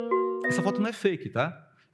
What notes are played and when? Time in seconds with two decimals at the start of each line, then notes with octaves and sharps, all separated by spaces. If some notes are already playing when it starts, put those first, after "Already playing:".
Already playing: A#3 B4
0.11 F#4
0.44 B3 E5